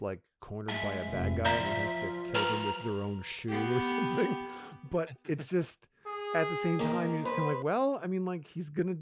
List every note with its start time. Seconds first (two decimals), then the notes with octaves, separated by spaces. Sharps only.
0.68 G#3 E5 A5
1.08 F1
1.45 F3 D5 E5 A#5
2.35 B4 A#5
3.49 B3 G4
6.06 G#4
6.79 D#3 A#3
7.25 B4 C5